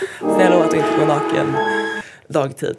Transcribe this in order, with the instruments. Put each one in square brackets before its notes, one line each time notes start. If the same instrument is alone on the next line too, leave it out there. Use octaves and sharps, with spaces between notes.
[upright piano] G3 A#3 D#4 [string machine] E4 F#4 A4 [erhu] G#4
[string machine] G#3 [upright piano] A4 G#5 A5 [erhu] G#6